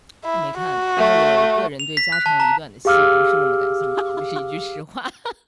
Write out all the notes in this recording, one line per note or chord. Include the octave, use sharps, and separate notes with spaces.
E4
F#4
A3
F7
B6
F#6
A5
A#5
G4 G#4 F5 D6 E6 F6